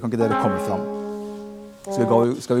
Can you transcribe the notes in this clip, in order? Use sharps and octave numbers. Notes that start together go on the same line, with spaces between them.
G#3 C#4
C4
C#4
G3